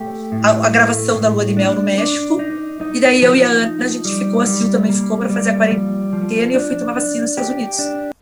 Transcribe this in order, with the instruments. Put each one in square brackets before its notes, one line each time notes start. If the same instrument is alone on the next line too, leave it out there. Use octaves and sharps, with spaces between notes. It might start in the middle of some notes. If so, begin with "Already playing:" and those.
Already playing: [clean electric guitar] A3 G4
A2
A3
A2
D4
D4
D#4
D#4
F3
D#4
G3
G3
A#3
G3
F3
F3
D4
D4
G4
D4